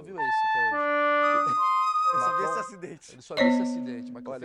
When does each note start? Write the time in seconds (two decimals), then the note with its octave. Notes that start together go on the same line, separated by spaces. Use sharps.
0.19 A5
0.73 D4
1.22 D#6
1.59 C6
2.08 C5
3.37 B3 C5 C#5 D#5